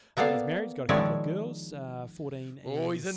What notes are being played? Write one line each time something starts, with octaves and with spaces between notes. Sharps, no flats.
A#3 B3 A4 D5 F5
D#3 F3 G#3 E4 C#5 D5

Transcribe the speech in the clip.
Uh, he's married, he's got a couple of girls, uh, 14 and Oh, he's in